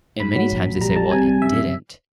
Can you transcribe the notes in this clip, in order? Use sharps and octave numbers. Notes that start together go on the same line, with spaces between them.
G#2 B5
F#3
A#1
A#1
G3 A#5
G3 A5
C3 G#5
C3
F#2 E5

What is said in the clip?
And many times they say, well, it didn't.